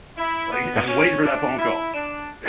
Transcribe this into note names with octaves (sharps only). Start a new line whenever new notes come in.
E4
B3
C#4
D4
E4
D4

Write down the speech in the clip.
Like, I'm waiting for that phone call.